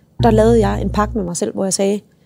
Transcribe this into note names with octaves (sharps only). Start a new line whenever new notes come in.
B1 A#2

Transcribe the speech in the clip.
der lavede jeg en pakke med mig selv, hvor jeg sagde,